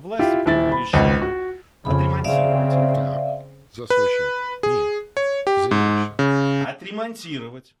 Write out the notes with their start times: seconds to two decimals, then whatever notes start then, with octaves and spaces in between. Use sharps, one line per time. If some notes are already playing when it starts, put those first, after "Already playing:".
0.19 E4 F4 G4
0.46 D#1 E4 A6
0.72 B5
0.93 G#1 C#2
1.22 F#4
1.85 F2 C#3 B5
2.24 C#3 C4 D5 E5 F5
3.90 B4
4.63 G#4
5.17 C#5
5.47 G4
5.71 G#2
6.19 C#3